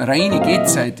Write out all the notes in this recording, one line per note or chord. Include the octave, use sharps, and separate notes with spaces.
D5
A#2 F#3 A3 C4 D#5
F5
E5
D#5
C3 E3